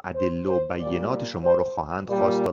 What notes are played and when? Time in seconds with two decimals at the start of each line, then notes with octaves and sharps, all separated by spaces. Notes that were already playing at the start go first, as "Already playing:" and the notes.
0.16 C5
0.48 C5
0.80 A#2 G3 D5
1.43 C5
2.06 A#2 G3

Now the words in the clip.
ادله و بینات شما رو خواهند خواست تا